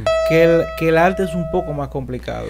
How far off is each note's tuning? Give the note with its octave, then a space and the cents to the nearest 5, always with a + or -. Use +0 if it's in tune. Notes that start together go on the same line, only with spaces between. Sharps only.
E5 -35